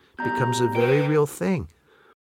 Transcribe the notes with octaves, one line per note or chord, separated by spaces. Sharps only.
B2 G3 A#5 G6
A#4 B4 G5